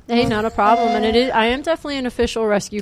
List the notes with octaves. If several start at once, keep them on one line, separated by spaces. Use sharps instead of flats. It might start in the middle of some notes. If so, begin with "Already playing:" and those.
A#3
B3 F5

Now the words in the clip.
Hey, not a problem. And it is. I am definitely an official rescue.